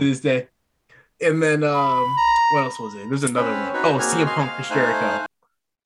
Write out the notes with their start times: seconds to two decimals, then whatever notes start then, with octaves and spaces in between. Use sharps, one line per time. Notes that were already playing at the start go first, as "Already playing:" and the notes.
1.74 B5
2.17 A#5
3.37 C4 C#4 B4 C#5
3.74 D#4 F#4 B4 C#5
3.99 A#3 C4 F#4 G#4 G#5 F6
4.26 D#5 F5 G#5 C6
4.40 F5
4.70 A3 D#4 C5 F5 G#5 F#6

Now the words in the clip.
this day. And then um what else was it? There's another one. Oh, CM Punk Chris Jericho.